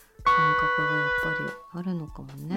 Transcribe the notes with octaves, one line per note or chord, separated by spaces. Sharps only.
B4 C#6